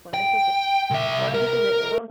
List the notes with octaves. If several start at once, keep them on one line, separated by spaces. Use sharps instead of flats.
G5
C2 E5
A#4